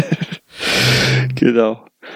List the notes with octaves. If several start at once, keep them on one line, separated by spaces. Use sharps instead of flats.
F#3
B2
F#3
G3
C3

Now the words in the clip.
Genau.